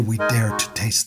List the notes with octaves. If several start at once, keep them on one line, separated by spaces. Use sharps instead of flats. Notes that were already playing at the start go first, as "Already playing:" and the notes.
G#3 D#4 A#4 D#5 G#5
G#3 D#4 F#4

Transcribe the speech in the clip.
we dare to taste